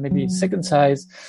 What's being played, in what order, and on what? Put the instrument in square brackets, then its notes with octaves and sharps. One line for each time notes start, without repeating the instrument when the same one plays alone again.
[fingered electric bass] F#3